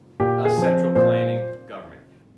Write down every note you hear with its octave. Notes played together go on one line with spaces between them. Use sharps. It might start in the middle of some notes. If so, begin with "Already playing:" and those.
A#2 G4
G#4
F3 C4
A#2 C5